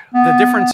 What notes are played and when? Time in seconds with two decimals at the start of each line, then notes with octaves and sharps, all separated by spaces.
0.15 B3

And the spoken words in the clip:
the difference